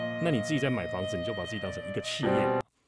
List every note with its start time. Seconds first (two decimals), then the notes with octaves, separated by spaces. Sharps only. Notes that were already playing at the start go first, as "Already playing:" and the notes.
Already playing: A#2 F3 D#5
1.44 D#5
1.64 D5
1.83 D5
2.03 D#5
2.23 B2 G3 C4 D5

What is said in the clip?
那你自己在买房子，你就把自己当成一个企业嘛？